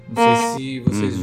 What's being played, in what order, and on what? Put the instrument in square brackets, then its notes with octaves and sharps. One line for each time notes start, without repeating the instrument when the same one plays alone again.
[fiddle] A#3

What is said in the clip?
Não sei se vocês uhum.